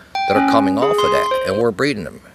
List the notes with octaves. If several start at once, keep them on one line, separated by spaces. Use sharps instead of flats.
G5
C#4
G#4
C6
C5